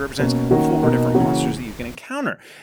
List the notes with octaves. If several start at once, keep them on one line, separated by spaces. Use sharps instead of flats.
B2 A#3 C#4
D#3 A#3 C#4 F#4 A#4
B2 A#3 D#4 A#4
C#3 E3 A#3 C#4 F#4